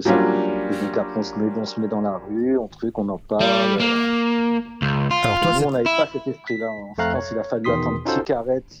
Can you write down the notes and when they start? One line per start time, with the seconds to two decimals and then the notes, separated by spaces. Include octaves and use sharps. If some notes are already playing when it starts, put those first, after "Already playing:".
0.05 F#3 G3 A#3 C#4 D4 F4
3.41 G3
3.80 A#3
4.82 C#2
5.11 F4
5.86 E4
6.47 B6
6.98 F2 A3 C4 F5 A#5 F#6
7.15 C#5
7.64 E2 B2 D#3 C6 D#6 B6
8.05 C#4 D#4 F4 F#4 A4 C5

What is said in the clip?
ça. Et donc après, on se met, on se met dans la rue, on truc, on en parle. euh. Alors toi, nous, on n'avait pas cet esprit-là. En France, il a fallu attendre petit carrette,